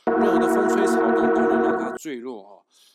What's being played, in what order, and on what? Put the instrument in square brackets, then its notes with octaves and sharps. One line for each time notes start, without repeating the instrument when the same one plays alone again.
[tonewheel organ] A#3 E4 F#4